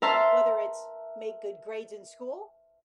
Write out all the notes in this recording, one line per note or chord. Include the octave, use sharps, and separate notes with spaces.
A#4 E5 A5 C6